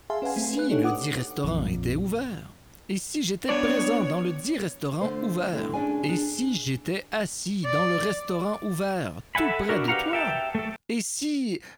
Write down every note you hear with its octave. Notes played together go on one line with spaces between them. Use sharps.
G#4 E5 F5 G#5 A5 C6
C#4 B4 F5 F#5 G#5
A3 C4
B4 F#6
D4 D#4 G4 A4 C#5
F#5 D6 D#6
A#1 F2
B3 D4 C#5 D5
D3 A3 C5
G2 D3 A3 E4
C#4 D4 G#4 D5 G#5
D4 G#4
D5
A4 E5 F#5 G#5 B5
D4 F#4 A#4
G4 B4 F5 F#5 A#5
E5 G5 A5
A3 A4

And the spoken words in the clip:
si le dit restaurant était ouvert, et si j'étais présent dans le dit restaurant ouvert, et si j'étais assis dans le restaurant ouvert tout près de toi, et si.